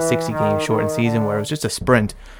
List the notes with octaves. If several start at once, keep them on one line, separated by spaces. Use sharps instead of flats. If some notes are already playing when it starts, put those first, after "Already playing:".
Already playing: E3
D#3
D#3
D3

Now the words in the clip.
60 game shortened season, where it was just a sprint